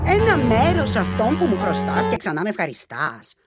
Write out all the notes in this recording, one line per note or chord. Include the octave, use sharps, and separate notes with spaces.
A2 A4
G#2
F#2
G#4
A4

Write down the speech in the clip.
Ένα μέρος αυτών που μου χρωστάς και ξανά με ευχαριστάς.